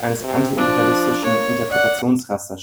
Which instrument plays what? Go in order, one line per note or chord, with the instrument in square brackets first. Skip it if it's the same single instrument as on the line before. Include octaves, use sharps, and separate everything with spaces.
[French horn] C3
[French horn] F3 [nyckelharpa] D4
[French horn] A#3 [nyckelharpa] C#5
[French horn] D5 [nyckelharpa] F#5